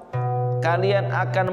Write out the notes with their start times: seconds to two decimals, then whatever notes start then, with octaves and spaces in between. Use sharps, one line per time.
0.13 B2